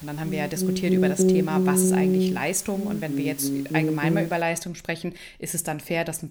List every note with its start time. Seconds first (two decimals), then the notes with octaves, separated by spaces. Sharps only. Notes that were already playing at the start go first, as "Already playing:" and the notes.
0.25 F#3
0.56 F#3
0.87 F#3
1.19 F#3
1.50 F#3
2.76 G#3
3.08 C#3
3.40 C#3
3.71 D#3
4.03 E3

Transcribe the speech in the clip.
Und dann haben wir ja diskutiert über das Thema, was ist eigentlich Leistung? Und wenn wir jetzt allgemein mal über Leistung sprechen, ist es dann fair, dass ein